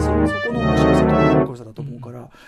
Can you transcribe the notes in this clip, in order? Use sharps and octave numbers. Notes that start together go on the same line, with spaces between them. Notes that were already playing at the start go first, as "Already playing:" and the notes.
Already playing: D#2 D#3 G#3
D5
D2 C3 D#3 F#3 A3 D#5
E5